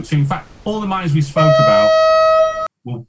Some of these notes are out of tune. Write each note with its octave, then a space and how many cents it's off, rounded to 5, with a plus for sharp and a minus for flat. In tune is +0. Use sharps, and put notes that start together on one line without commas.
D#5 +45